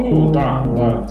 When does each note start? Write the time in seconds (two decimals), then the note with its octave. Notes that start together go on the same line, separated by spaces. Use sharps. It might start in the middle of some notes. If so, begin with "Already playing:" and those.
0.11 D#3
0.38 C3
0.65 A#2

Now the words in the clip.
Ну, да, да.